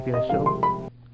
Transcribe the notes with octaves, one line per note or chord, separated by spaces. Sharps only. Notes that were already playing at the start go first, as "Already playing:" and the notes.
Already playing: C3
D#5
C2 C3 F3 G#3 F5
C6
B5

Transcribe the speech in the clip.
فيها الشؤم؟